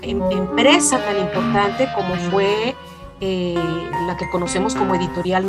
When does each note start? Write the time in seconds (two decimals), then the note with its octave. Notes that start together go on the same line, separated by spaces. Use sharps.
0.05 D#2
0.19 F#3
0.32 G#4
0.51 D4
0.66 D4
0.93 G#4 D#5
1.34 D2 A#3
1.63 D#3 F5
1.99 F4
2.13 F3
2.31 B4
3.56 F4
3.93 A#5
4.23 C7
4.46 C4
4.75 C3
4.89 A#5